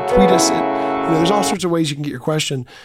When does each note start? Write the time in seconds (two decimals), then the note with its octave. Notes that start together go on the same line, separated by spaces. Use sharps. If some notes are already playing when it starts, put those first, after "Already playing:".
Already playing: F#2 C#3 F#3 A3 F#4
0.11 B3
0.31 E4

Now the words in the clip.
tweet us it. You know, there's all sorts of ways you can get your question.